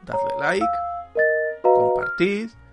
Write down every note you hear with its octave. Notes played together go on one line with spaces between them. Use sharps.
C#5 A#5
F5 E6
A#4 D#5 A6
F#4 B4 D#5 F5 A#5
F6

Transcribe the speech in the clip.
dadle like, compartid,